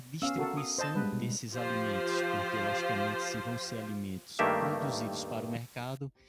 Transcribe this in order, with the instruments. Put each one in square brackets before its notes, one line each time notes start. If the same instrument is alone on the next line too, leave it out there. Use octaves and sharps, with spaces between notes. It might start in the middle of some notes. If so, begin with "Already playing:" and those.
[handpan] B3 F5 [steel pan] C#4 E6
[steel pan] F#4 A4 [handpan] A#4
[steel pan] D#6
C5 D#5 A5
[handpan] G3 G#3 D4 [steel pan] B4
[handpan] B2
[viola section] F3 F4 G4 C5
[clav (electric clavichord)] G2 D#3 A3 A#3 G4 E5